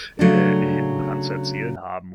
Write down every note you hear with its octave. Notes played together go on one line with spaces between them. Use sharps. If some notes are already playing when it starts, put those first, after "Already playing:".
C#3 F#3 A3 D4